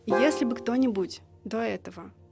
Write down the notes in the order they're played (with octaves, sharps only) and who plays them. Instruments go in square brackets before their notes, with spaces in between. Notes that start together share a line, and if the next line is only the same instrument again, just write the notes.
[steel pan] F4 G4 C5 G#5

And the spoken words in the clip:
Если бы кто-нибудь до этого